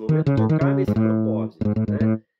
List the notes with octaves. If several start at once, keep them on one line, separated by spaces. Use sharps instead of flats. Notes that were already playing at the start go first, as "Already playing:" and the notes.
D#3
C#3
A2
D#3
C#3
G#2
A2
A2
G#2
A2
G#2
A2